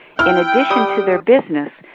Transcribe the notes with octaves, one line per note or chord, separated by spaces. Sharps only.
E4 G5 F6
G3 D#6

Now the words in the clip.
in addition to their business,